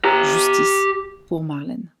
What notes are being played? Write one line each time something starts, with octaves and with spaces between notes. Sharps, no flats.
G4 A#5